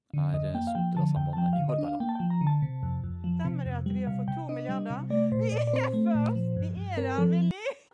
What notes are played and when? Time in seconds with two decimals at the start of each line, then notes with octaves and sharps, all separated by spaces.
0.14 D3
0.33 F2 D#5
0.54 A#3 G5
0.67 F5
0.75 F3 G5
0.96 D3 A5
1.16 F2 G5
1.33 A5
1.37 F3 G5
1.53 F5
1.59 D3
1.69 D#5
1.78 D4
1.84 F5
2.00 A#3 G5
2.09 A5
2.15 F3 G5
2.30 A#5
2.41 D3
2.47 A5
2.62 C3
2.83 F2
3.04 F2
3.24 F3
3.45 C3
3.66 F2
3.86 G3
4.07 C3 F5
4.28 C3 G5
4.49 D4 D#5
4.69 G3
4.90 C3
5.10 A3 D5
5.32 A#2 C5
5.52 A#2 D5
5.67 D5
5.73 C4 C5
5.93 A3
6.15 A#2
6.35 F3
6.56 G2
6.77 G2
6.97 C4 A#4
7.18 F3 A4